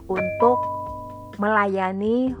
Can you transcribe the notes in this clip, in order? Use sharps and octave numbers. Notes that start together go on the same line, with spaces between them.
D#5 D7
D#5 B5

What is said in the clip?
untuk melayani,